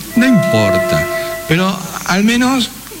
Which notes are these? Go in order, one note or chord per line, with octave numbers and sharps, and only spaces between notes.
F4 E5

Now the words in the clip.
no importa. Pero al menos